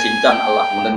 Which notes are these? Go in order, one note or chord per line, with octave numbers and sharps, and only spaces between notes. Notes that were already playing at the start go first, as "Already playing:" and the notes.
Already playing: G#5
G5